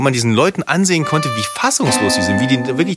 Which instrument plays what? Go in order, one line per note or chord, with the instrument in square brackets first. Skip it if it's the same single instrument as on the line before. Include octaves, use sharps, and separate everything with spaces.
[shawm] D5
[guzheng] B3 C4 D#4 [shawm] A5